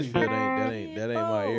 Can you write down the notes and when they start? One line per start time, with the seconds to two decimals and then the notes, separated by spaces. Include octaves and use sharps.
0.16 F3
0.22 D#4
0.27 C4